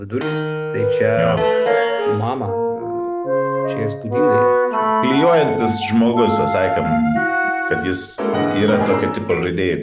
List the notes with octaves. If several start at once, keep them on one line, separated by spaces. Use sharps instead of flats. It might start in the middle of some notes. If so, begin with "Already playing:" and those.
D#3
B4
A3 B4
A#3 C#5
G#4
A#3
F4
C#3 C5
D#5
B3 F#4
A3 B5
F#5 A5 F#6
F5 A5 E6
E4 F#4 F5 A#6
G#3 A#3 C#4 E4 F#4 A4
G#2 D3 E3 D#5 F#5
B1 A2 A#4
G#3 A#3 C4 D4 G#4
C#4 A#5 E6
F#4 B6 C#7 D7